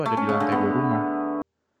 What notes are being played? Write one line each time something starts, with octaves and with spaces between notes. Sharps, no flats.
A3
C#4
C#3
D3
B3